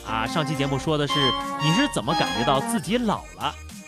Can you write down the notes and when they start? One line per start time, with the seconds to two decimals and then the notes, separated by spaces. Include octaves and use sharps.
0.08 C4
1.09 C#4 C6
1.60 A#5
2.10 D#4 G#5
2.23 C4
2.35 A#3
2.49 G#3
2.61 A#3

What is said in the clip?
啊，上期节目说的是你是怎么感觉到自己老了？